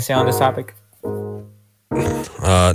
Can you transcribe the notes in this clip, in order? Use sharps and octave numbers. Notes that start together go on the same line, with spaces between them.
G#2 G#3 F#4 A#4
G#2 G#3 F#4 A#4
C#2 C#3 A#3 D#4